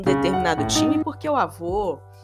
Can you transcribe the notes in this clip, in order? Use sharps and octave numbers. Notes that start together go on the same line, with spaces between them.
C#3
F#5
A2
D#4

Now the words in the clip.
determinado time porque o avô,